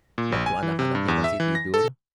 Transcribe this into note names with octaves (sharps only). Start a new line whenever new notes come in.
A#2
A#1
G#5
E3
C3
G2
E2
E5
E3
A#6
A4